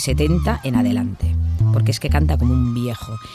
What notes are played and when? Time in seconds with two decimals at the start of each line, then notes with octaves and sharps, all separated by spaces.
0.10 D2
0.75 B3
1.22 E2
1.60 A2
2.09 D#2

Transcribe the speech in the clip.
70 en adelante. Porque es que canta como un viejo.